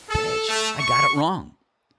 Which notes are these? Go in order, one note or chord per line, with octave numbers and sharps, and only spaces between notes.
A4
A3
C#6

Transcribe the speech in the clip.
bitch. I got it wrong.